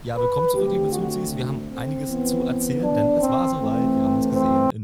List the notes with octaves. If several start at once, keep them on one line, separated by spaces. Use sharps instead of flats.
B4
D3 A3 C4 G4
F#4
C4
E3 B3
D4
C4
E3 A3 C4
C4